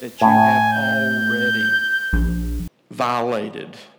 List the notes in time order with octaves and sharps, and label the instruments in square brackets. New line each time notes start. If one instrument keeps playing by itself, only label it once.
[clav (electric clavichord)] A2 [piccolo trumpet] G#5
[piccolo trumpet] G6
[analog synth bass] A#1